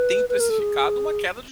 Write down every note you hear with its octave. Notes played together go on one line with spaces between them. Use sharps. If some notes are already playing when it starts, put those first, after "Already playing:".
Already playing: B4
B4
A#4
A4
G#4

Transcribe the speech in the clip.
tem precificado uma queda de